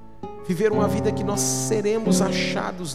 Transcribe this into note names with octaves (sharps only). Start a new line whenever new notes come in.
G#4
F#2 C3
C3
D2 F#3 C4